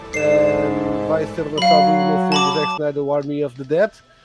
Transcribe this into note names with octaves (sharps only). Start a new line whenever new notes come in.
G#2 C7 E7
F#3 F5 B5
A5 B5 D6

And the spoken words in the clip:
ahm, vai ser lançado o novo filme do Zack Snyder, o Army of the Dead,